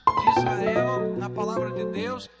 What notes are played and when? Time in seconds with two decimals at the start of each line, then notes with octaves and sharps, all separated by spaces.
0.07 C6
0.17 B5
0.27 A5
0.37 B2 G5
0.47 G5
0.57 F#3 A3
0.66 E5
0.76 B2 D#5
0.96 F#3 A3
1.16 B2
1.36 F#3 A3
1.56 B2 C5
1.76 F#3 A3
1.96 G2